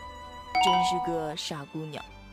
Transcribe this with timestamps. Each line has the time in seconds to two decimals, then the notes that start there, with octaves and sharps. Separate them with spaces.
0.55 F#5
0.61 A#5
0.67 B5
0.73 F#5